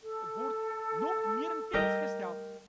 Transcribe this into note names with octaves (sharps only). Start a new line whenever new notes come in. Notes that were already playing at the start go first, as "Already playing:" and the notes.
A4
G3 A3 G4 A#4 D#5